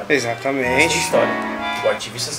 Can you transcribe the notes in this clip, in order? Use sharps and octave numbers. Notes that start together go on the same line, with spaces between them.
G4
E2 F#5 A#5
A3 A#3 C#4 D#4 E4 F#4
F5 G#5 B5 D6